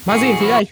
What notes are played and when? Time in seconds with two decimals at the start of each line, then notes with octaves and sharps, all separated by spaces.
0.09 A2 F#4 G#4
0.40 F3 E4 F#4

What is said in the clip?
Mal sehen, vielleicht.